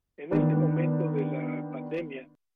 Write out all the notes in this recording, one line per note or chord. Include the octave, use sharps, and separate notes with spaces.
D#3 B3 D4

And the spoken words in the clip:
en este momento de la pandemia